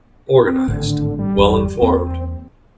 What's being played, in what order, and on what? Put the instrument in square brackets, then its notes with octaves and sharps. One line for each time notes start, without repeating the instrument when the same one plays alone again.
[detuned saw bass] C4
[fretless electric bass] G#1 A2 [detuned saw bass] D3
[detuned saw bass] G3
[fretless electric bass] G1 E2
[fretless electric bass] E2 A#3 [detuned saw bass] C4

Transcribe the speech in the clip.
organized, well informed,